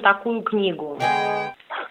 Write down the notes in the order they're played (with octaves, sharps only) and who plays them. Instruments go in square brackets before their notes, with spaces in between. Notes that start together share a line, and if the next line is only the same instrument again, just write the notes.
[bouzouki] D3 G#3 B3 [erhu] G5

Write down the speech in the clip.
такую книгу?